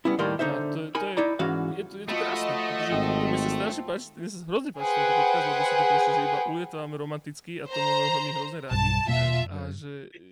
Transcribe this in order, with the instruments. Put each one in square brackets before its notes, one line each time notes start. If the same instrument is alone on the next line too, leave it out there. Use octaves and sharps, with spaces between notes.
[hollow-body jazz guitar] G3 B3 C#4 E4
D#2 A2 G3 A#4 C6
D3 D#4 C5 E5
D#4 A#4 G#5 B5
D#4 E4 D5 A#5
G#2 E3 C#4 F#4 F5
[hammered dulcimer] F3 F#4 B5 [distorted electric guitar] A3 [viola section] D#5
[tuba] G#1 [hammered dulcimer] A4 C5 G5
[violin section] G#4 B4 C5 F#5 G5
C5 A#5
[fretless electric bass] B1 G2 [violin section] A5
[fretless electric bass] B2 A#3 [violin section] F4 E5